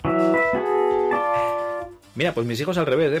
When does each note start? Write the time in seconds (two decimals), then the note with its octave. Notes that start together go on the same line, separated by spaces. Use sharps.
0.05 E3 F#3 E5
0.34 B4 E5
0.53 B3 F#4 G#4 A4
1.11 F4 D5 A5